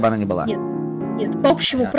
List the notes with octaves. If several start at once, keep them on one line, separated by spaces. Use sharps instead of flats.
D#3
F#3 A3 C#4 F4
D#3
F#3 A3 C#4 F4
E3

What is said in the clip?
бы она ни была. Нет, Нет, по общему Понятно.